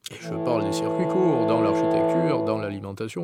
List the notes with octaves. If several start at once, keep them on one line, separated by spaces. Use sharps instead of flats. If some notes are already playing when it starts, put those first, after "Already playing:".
A2 E3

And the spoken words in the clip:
Et je parle des circuits courts dans l'architecture, dans l'alimentation.